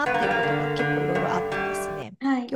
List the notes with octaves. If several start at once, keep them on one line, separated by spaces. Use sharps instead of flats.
G2 B3
A#3
G3
A#3
D3
D3
G2
F#2 G3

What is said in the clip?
なっていうことが結構いろいろあってですね、はい今日。